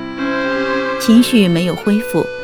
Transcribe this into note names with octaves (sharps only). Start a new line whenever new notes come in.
C#4 C5